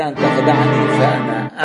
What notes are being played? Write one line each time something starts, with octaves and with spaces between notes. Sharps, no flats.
C3 D#3 A3 D4 G4
A4
A4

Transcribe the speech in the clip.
أن تخدعني فأنا